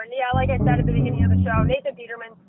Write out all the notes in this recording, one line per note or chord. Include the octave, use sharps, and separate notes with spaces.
F#1
B1 D3 G#3
G#1
C#3 G#3 B3
F#2
G1 F2